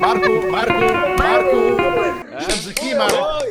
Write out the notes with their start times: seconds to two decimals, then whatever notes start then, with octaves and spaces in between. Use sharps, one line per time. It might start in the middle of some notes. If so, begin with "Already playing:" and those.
Already playing: F#4
0.70 F4
0.81 F#4
0.94 F4
1.06 F#4
1.79 F4
1.97 F4